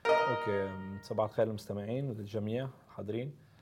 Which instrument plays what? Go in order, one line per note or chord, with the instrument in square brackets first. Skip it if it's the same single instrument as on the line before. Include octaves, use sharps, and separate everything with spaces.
[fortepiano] A#4 D#5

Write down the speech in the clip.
okay صباح الخير للمستمعين وللجميع حاضرين.